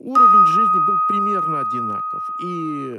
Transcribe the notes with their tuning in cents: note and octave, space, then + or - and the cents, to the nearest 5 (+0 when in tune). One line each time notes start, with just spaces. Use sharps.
D#6 +10